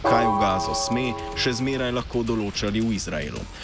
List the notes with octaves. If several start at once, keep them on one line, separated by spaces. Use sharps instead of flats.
E4 G#4 C#5 G5 B5 C#6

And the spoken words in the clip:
kaj v gazo sme, še zmeraj lahko določali v Izraelu.